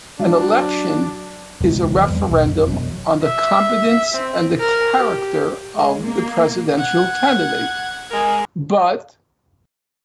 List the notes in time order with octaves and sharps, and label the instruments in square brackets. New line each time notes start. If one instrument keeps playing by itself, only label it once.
[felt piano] F#3 [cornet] D4
[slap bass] E1 C#2 F#3 G#3
E1 D#3
E2 G3 A#3
B1
F#2
E1 F#3
[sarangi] E5
C4
A#4
G4
[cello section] G#3
A#3
[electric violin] F#5 G#6
[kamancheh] G#3 A#4